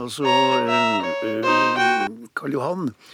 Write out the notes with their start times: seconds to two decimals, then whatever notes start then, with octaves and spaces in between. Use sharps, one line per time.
0.22 C#5 A#5
0.67 E5 A#5
1.02 C#5
1.43 D#4 C5
1.77 F#4 G5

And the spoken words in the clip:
altså øh, øh, Karl Johan